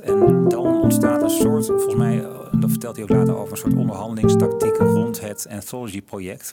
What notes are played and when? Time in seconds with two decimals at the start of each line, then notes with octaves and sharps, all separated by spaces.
0.08 G4
0.21 F4
0.27 C3 F3 C4 G4
0.46 F4
0.65 E4
0.83 A#2 A3 C4 D4
1.03 D4
1.22 E4
1.40 A#2 A3 C4 A4
1.69 G4
1.97 C3 E3 A3
2.53 C3 E3 A3
3.10 C3 F3 A3 C4 A4
3.66 C3 F3 A3 C4
4.23 A2 F3 A3 G4
4.43 A#4
4.62 A4
4.80 A2 F3 A3 A#4